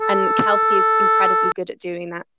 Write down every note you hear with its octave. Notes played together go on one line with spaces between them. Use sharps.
A4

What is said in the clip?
And kelsey is incredibly good at doing that.